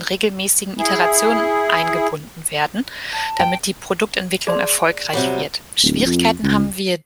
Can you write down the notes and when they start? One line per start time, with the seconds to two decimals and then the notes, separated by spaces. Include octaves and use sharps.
0.79 E4 G#4
3.12 A5
3.39 G5
4.47 G#4 D5 C6
5.13 C3 F#3 G3
5.83 D1
6.06 F2
6.43 C#2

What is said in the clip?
regelmäßigen Iterationen eingebunden werden, damit die Produktentwicklung erfolgreich wird. Schwierigkeiten haben wir